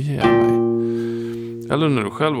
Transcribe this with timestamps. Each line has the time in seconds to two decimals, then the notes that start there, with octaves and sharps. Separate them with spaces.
0.21 A#2 G5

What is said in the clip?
ger mig? Eller när du själv